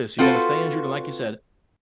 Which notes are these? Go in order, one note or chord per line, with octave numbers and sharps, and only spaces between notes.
C4 F4 F#4 A4 B4 C5